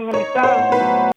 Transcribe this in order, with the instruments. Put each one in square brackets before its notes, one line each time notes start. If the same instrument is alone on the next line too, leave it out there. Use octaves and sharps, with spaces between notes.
[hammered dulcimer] D#4 [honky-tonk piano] C#5
[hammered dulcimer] B3
[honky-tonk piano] C5
[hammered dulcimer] A2
[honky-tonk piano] B4
[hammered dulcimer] F#3